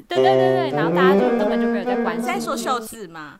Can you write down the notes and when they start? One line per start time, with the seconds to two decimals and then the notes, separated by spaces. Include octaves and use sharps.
0.16 C3
0.72 D3
0.82 E3
0.92 F3
1.01 F#3
1.10 G3
1.20 B3
1.29 A#3
1.39 G#3
1.48 A#3
1.86 B3
1.95 A#3
2.05 A3
2.14 A#3
2.23 B3
2.33 A#3
2.42 A3
2.51 A#3
2.61 A3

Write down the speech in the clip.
对对对对，然后大家就根本就没有在关心。在说秀智吗？